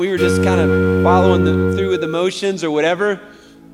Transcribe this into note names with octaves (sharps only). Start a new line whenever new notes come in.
F#2 A#4